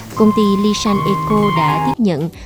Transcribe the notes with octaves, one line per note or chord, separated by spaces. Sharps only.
A#2 F3 C6
C#6
C3 D#3 C6
C#6
C6
A#5
C3 D#3 G#5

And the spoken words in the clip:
công ty Lishan Eco đã tiếp nhận